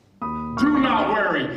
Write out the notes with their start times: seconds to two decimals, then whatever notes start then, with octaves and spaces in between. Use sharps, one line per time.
0.21 D#2 B5 D#6
0.57 D#3 C#6 F6
0.74 C#6
0.84 D#6
0.92 C#6 F6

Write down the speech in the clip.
Do not worry.